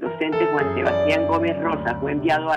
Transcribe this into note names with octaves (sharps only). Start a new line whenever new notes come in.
E3 A#4
E3 A4
F#2 G#4
E3 D5
F#2
F#2
D2
D2
C3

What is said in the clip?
docente Juan Sebastián Gómez Rosa fue enviado a